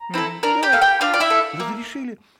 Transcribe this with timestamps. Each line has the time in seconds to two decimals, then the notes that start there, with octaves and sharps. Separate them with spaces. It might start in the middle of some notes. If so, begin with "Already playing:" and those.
Already playing: A#5
0.14 C4 E4 A4
0.43 D4 A#4 A#5
0.63 G4 G5
0.72 A4 F5
0.82 G4 G5
1.01 D4 F4 F5
1.14 D5
1.20 E4 E5
1.30 A4
1.60 A#3